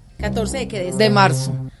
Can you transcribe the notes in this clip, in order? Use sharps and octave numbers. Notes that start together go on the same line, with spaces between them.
C2
C3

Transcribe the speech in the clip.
14 de que de este de marzo.